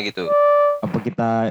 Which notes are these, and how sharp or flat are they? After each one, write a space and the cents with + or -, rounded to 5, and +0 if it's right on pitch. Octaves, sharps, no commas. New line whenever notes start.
D5 -10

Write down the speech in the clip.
gitu. apa kita